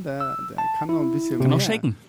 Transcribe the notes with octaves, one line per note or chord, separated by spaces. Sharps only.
E6
A5
E4
C3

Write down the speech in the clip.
der, der kann noch ein bisschen Kann mehr. auch shaken.